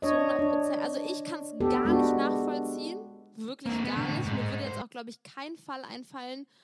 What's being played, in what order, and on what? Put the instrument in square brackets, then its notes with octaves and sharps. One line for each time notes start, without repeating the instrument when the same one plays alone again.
[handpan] D4 C#5 D#5
D4
B3 G4 A4
G#3 B3 D4 F#4
[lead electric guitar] A#3 C4
B3
A2 D3
G#2
C5